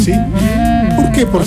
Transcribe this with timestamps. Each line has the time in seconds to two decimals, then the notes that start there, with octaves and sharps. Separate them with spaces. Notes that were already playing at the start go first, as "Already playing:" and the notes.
Already playing: A#1 A2 E3
0.10 A#3
0.34 G3
0.41 A3
0.58 A#3
0.83 A3
0.90 A#3
1.10 A3
1.21 G3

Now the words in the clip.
¿Sí? Mm. ¿Por qué? Porque.